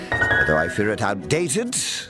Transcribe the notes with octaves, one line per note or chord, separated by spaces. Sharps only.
A#6
F#6
G#6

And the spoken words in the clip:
though I fear it outdated,